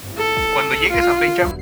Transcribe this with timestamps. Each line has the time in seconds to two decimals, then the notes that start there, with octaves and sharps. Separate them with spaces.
0.18 A4
0.89 F4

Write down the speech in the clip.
cuando llegue esa fecha,